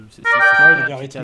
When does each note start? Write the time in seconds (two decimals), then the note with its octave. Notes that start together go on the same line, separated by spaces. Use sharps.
0.25 A#4
0.32 D5
0.40 G5